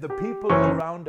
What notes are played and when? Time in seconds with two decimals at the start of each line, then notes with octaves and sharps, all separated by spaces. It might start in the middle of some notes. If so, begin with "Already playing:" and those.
0.10 G4
0.50 F#1 E3 C#4 C#6